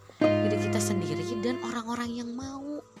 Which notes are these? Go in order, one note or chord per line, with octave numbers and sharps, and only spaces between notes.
G#2 D#4 F4 D#5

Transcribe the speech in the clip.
Diri kita sendiri dan orang-orang yang mau.